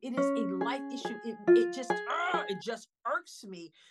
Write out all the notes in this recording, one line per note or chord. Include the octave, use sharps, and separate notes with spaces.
C#4
G#4
G#4
F4
G#4
G#4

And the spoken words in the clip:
It is a life issue. It it just uh, it just irks me